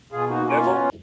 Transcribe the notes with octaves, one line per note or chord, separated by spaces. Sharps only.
B2 F4 G#4
A#3 D#4 F#4
B2 C#4 F4
B3